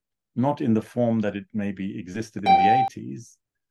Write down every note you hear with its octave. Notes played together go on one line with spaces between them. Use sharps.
G5